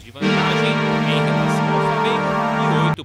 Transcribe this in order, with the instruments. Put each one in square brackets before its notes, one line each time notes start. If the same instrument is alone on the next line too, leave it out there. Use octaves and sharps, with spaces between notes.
[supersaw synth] D#3 G3 A3 A#3 A#4